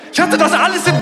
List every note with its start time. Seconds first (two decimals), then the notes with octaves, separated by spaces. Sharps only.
0.19 G#3 D#4 G#5
0.39 D#4 E4 F5 G#5 A#5
0.57 F#5
0.84 D3 C5 D#5 A#5 G#6